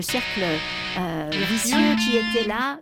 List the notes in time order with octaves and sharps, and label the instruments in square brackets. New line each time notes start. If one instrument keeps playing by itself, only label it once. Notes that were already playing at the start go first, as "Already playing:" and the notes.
[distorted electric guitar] F#3 D#4
G3 E4
[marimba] A3 [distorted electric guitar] A#3 E4
[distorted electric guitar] F4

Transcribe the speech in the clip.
cercle euh, vicieux qui était là